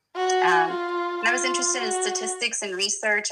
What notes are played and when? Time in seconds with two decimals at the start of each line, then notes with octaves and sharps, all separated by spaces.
0.15 F#4
0.70 F4
1.23 F4
1.76 F#4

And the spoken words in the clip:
Um, and I was interested in statistics and research.